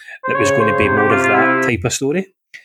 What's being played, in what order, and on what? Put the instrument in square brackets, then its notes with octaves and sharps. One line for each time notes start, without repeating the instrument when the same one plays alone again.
[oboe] C5
[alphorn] C#3 [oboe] C#5
[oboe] C5
[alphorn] C3 [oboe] C5
[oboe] G4
F4
F4
[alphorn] C3 [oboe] E4